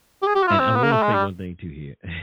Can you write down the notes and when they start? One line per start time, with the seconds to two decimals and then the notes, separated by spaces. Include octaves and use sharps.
0.23 G4
0.27 G#4
0.35 G4
0.42 F#4
0.47 F4
0.51 E4
0.59 C4
0.76 B3
0.83 A#3
0.91 A3
1.02 G#3
1.13 G3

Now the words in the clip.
and I want to say one thing too here.